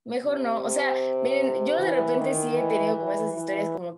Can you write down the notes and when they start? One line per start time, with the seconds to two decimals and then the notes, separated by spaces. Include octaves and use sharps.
0.24 C3
1.79 E3
2.17 D#3
2.57 E3
2.95 E3
3.33 E3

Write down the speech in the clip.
Mejor no, o sea, miren, yo de repente sí he tenido como esas historias como